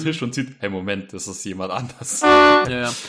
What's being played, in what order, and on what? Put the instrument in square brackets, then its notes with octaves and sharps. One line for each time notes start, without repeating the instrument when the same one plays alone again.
[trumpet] D4 [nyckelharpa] F#4 C#6